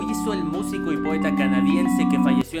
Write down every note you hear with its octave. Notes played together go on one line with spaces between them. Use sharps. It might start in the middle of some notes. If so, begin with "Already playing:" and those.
Already playing: A3 D4
F#3
F#3
D4
B3
G4
D4
G3
C#4
G3
C#4
B3
F#3
D4
B3